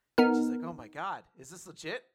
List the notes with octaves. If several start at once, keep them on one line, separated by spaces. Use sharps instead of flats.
B3 D#4 A#4 F6